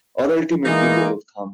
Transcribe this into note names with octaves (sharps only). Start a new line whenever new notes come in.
E3 G#3 A#3 D#4